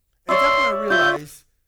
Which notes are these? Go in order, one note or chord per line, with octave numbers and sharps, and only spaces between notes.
C#5 D5 E5 C6
F4 E5 G6